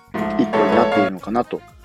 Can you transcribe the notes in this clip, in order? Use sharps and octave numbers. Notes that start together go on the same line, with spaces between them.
G#2 F3 A3
G#2 F3 A3 A4 C#5
B4
A4 C#5
A2 C#5 F5